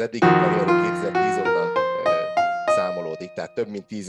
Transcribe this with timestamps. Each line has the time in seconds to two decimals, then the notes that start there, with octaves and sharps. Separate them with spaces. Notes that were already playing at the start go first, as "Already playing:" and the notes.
0.22 F2 D#3 F#4
0.68 F4
1.15 F#4
1.45 A#4
1.76 C5
2.06 D#5
2.37 F5
2.68 D#5